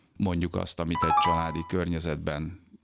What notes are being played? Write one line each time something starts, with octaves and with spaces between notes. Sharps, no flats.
B5
E6
G#5
D6
B5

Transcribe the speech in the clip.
mondjuk azt, amit egy családi környezetben